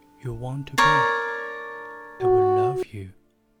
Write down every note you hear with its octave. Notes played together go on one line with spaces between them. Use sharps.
A#4 C#5 D5
F#4